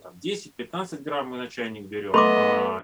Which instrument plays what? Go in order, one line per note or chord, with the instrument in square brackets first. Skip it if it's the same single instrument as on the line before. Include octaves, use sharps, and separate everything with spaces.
[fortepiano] A3 [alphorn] B3 [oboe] D#5 [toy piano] B5 C6 D6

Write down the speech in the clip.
там 10-15 грамм мы на чайник берем а,